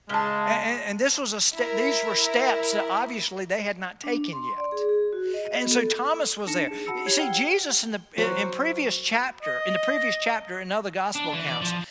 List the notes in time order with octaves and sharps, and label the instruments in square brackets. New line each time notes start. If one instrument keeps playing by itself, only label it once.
[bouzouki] C#3 A5 [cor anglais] G#3
[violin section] E4 A#4
[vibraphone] D4
C6
D5
G#4
G#4
F#4
D#5
B3
A4
[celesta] D4 D#4 A5 A#6 C#7 E7
G#4 A5
F#4 F#5 A5 B5 E6 C#7
E4 G4 C#5 G#6 C7 G7
F#5 G5 F6 G7
[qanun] F#3 F#4 C5
[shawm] D#5
[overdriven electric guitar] D4
E3
D5
F3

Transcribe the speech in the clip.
And, and this was a ste- these were steps that obviously they had not taken yet. And so Thomas was there. You see, Jesus in the in previous chapter, in the previous chapter in other gospel accounts,